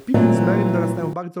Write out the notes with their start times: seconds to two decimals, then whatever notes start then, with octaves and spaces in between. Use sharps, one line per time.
0.14 A#2 E3 F#3 G3 A3 C4